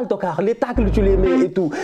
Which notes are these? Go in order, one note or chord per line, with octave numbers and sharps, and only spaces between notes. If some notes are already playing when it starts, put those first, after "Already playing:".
A1
F#1
C4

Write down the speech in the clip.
le tocard, les tacles tu les mets et tout.